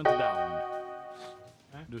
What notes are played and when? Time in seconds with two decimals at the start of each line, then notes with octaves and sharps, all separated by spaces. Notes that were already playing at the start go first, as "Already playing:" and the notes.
0.05 F#4 D#5 G5